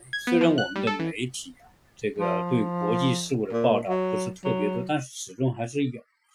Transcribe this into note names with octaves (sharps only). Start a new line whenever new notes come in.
G#6
B3
F3
F#6
G3
A4
E3
F3
A#2
F#3
F#3